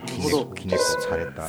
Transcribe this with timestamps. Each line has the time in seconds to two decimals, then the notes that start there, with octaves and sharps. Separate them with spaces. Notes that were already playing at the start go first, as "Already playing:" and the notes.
Already playing: C3 F3 A#3
0.72 C5
0.79 B4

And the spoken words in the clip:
きねこされた。